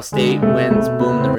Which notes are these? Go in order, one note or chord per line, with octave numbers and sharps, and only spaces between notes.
D3 G#3
C3 A3
C3 A3
B2
C3 B3
C#3
C4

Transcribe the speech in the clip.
State wins, boom, they're